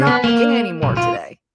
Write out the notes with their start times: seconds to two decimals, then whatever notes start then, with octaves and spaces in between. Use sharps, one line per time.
0.07 B3
0.24 A#3
0.83 B1
0.97 F4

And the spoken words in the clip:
not okay anymore today.